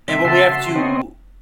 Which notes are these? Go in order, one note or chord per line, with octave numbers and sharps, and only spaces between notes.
C2 C4 E5
C#3 F#4 E5 A5 C6
B3 C4 C#5 D#5